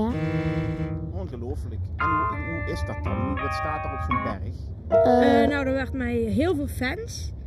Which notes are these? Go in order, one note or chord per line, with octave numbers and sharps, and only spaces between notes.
D#3 E3
A3 C6 D#6 F6
D4
F3 G3 C4
C#5 D#5 G5
G#3 C4 C#6
A#4 E5 F5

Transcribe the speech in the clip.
ja. Ongelooflijk. En hoe, hoe is dat dan? Hoe- Wat staat er op zo'n berg? Eh, Eh, nou, er werd mij heel veel fans,